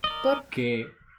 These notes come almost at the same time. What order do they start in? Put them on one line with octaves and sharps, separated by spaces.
D#5 D5 A#4